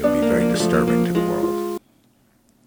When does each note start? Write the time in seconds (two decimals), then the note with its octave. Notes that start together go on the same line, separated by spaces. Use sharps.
0.04 B3 D4
0.22 A#3
0.32 F3
0.41 A#3
0.55 G#3
0.60 F3 A3
0.74 A#3
0.87 F3 A#3
1.15 G#3 F4
1.43 F4